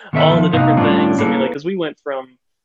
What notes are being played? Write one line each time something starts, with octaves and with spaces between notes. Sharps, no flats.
B2 D#3 B3 A4 C#5 E5
F3
A2 C3 B3 D#4 F5
A2 G3 C#4 D4 F4
A#3 E4 G#4 A4 B4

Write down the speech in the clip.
all the different things. I mean, like because we went from,